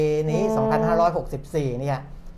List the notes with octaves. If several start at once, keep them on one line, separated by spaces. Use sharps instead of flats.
A3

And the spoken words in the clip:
นี้ 2564 เนี่ย